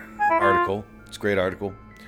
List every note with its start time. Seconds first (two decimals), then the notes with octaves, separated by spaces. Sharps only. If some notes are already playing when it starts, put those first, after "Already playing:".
0.20 G#5
0.30 E4
0.40 F4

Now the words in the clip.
article. It's a great article.